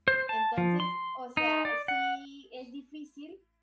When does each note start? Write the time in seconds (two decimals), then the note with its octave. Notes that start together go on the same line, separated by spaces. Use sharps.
0.08 C5
0.29 A5
0.58 F3
0.80 C6
1.37 D#4
1.65 D5
1.88 F#5